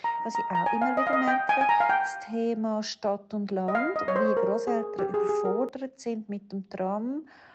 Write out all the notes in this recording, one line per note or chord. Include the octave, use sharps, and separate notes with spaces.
A#5
A#5
A#5
G#5
F5
D#5
F5
D#5
G5
G#5
G#5
A#5
F5
G5
D#5
F5
D#5
C#5
C5
A#4
G#4
G4
G#4
G#4
A#4